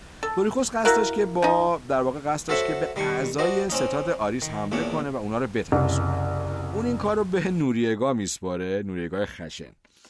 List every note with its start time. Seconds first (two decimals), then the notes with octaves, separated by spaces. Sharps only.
0.23 A4
0.85 E4 F#4 A#4 F5
1.42 F3 D#4
2.49 F#4 A4 C5 C#5 E5 F#5
2.96 D#3 G3 C6 C#6
3.39 D4 F#4 C5 D#5
3.70 C4 C#4 D#4
4.42 D#3
4.72 E2 A#2 D4 C#5
5.72 F#1 C2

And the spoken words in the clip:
توریخوس قصد داشت که با در واقع قصد داشت که به اعضای ستاد آریس حمله کنه و اونا رو بترسونه. اون این کار رو به نوریگا میسپاره نوریگاه خشن.